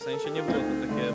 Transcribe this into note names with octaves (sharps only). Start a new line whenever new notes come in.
A#4
A4
G4
F4
D2 C4 D#4
D3 A3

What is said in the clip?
sensie nie było No. to takie I